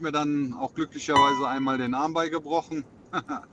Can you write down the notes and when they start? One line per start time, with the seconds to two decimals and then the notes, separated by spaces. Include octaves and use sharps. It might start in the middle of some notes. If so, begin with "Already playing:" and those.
1.16 B5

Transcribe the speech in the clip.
mir dann auch glücklicherweise einmal den Arm beigebrochen.